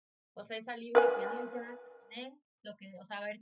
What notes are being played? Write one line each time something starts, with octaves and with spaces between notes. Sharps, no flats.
A#4 B4 G#5